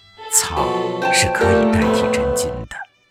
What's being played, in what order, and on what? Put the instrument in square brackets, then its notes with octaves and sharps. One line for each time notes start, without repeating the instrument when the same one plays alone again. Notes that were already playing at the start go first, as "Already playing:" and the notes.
[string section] A4
[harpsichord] B2 F3 F#3
[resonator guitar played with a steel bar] C5 G5 A5
[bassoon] A#2 [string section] A3 [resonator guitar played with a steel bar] G4 A4 A#4
[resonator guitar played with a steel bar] F2 [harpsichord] A2 C4 [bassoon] B3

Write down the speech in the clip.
草是可以代替真金的，